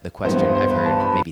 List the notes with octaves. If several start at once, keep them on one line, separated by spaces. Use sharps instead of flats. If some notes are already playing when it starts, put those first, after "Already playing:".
G2 E3 B3 C5
C5
C5
B4
A5
B5